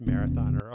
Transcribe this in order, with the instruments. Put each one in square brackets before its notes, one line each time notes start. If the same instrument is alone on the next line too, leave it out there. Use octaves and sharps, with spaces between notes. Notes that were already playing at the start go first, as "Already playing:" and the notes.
[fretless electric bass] E1 E2 C3 B3 C#4